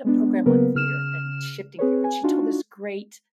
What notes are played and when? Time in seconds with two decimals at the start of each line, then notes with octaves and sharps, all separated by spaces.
0.04 G#3 B3 D4
0.46 C#3 F#3 A#3 B3 A#4 B4
0.75 C#3 F6 E7
1.79 C4 G#4 B4 C#5
2.04 G#5
2.23 D4 D#4 F4 F#4